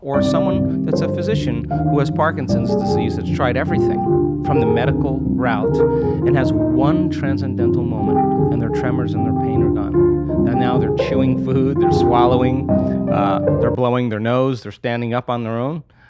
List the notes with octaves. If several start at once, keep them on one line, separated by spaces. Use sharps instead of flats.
C2 C3 D#3 D5
C2 C3 D#3
G2 D3 F3 C5
D2 D3 F3
D#2 D3 F3 F5
G2 F3
C2 A#2 F3 D5
G#4
G4
F2 D3 F3 G#4
F2 D3 F3
C2 A#2 F3 G4
F4
G4
G4
D2 D3 F3 F4
F2 D#3 G4
A#4
G#4
D2 C3 D#3
C2 C3 F3
D2 C3 D#3 A#4
G#4
A#4
F2 D#3 G#4
F4
D2 D3 F3 D#4
D#4
F2 D3 F3
G2 F3
F2 C3 D#3 F4
C2 C3 D#3 G4
G#4
G4
D2 D3 F3 G#4
G#4
G2 D#3 G4
F2 C3 D#3 G4
G4
D2 D3 F3 F4
D2 D3 F3 F4
D#4
C2 C3 F3 F4
G4
D2 D3 F3 G#4
G#4
C5
C2 C3 F3
F2 D#3
F4
G4
D2 C3 F3 G#4
F4
G4
F4
F2 D3 F3 G4
C2 C3 F3 D#5
G2 D3 F3 D5
D5
D2 D3 F3 C5
A#4